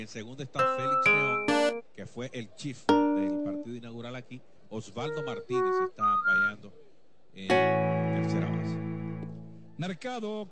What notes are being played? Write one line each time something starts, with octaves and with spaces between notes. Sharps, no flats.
C4 E6
G#3 D7
A#3 D4
D4 A#4
A#4
F#4
D#6
F6
A2 E3 C#4 F#4